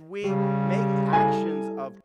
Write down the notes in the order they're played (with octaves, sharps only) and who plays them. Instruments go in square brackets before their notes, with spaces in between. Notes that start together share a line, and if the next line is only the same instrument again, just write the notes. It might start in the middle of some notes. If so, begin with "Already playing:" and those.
[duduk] C#3 [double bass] G3 [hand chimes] G4
[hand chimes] E4 A4 [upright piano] G#5